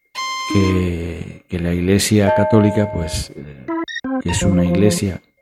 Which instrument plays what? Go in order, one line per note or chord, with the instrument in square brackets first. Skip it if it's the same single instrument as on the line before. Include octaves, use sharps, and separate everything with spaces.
[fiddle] C6
[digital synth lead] D#4
[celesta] D#5 A5 G6
[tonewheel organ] E4
A#6
C4
A#5
F3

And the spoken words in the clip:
que, que la Iglesia Católica, pues, eh, que es una iglesia